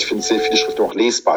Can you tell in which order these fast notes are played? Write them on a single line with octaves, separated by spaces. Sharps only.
C5 F#5 A4